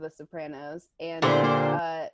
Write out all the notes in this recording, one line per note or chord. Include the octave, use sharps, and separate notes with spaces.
A#2 D3 G3 B3 E4 C5
A#3 D4 C5